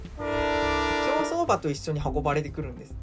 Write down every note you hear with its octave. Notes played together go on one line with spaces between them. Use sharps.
D4 E4 A4 A#4 D5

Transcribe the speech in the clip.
競走馬と一緒に運ばれてくるんです。